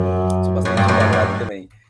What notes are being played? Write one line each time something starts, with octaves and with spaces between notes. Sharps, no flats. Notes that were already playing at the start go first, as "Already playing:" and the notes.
Already playing: F#2
F#2
G2
F#2
G2
F#2